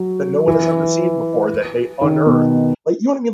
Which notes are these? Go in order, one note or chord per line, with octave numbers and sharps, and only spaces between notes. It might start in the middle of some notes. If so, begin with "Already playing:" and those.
Already playing: F#3
E3
D#3
B2